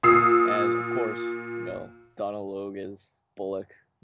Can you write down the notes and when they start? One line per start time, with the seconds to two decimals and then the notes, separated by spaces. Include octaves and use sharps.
0.03 A#2 D#6 E6 C7